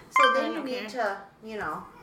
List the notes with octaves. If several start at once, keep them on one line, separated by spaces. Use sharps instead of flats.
C6 D6 G6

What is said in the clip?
So then I you don't need to, you know,